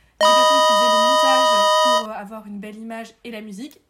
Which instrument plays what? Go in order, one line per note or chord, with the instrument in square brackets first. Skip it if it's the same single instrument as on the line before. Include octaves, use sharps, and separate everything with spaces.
[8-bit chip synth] D#5 B5 D#6